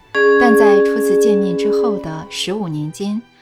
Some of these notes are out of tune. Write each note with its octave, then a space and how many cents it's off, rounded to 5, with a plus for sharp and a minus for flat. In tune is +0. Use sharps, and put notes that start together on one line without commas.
C#4 +0 G#4 +0 D5 +20